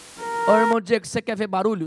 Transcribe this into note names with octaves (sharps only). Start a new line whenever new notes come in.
A#4